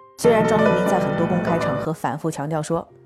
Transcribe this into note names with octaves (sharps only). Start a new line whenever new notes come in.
B1 A4
B1 A4
B1 D5
B1 B4
G3 D5
B1
A2
B1
A1 B4
D5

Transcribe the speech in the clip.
虽然张一鸣在很多公开场合反复强调说，